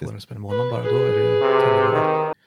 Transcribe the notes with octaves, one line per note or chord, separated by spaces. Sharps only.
B4
G#4 B4
C3
D#3